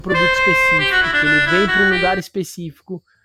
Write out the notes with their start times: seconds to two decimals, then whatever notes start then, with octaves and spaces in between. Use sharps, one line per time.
0.09 D5
0.14 C5
0.36 C5
0.80 G4
0.92 F#4
1.02 E4
1.13 D4
1.24 D4
1.46 E4
1.68 F#4
1.91 G4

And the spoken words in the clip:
produto específico, que ele vem para um lugar específico,